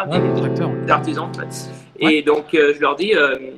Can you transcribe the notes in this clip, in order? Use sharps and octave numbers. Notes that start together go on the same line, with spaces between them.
C3 E3 F#3 A3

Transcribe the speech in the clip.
des, contracteurs, des, artisans. Et donc, euh, je leur dis, euh,